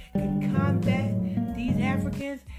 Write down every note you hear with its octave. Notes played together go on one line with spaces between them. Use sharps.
D3 G3
F2 G#2 D#3 F3
A2 F#3 G#3
A#3
G2 C#3 F#3 G#3